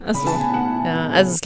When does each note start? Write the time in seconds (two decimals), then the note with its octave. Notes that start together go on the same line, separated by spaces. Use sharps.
0.14 C#3 B5
0.27 A5
0.33 B3
0.40 G#5
0.52 B3 F#5 A5
0.70 E4
0.90 B3
1.09 C#3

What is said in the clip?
Ach so. Ja, also es ist